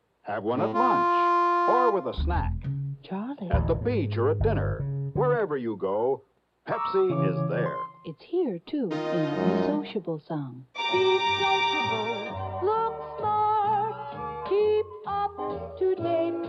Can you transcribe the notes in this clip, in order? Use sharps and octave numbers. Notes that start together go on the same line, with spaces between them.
A2
F4
D2 C4
E1
C#3
D1 A1 D#2 A2
G#2
G1
C#3
D3
A#5 C#6 D6 E6
C#3 E3 C#5 D6
C6
D#3 D#4 F4 D#5
F#2 F3 G3 G#3
G4 A#5 D6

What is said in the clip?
Have one at lunch or with a snack. Charlie. At the beach or at dinner. Wherever you go, Pepsi is there. It's here, too, in our Be Sociable song. Be sociable, look smart, keep up to date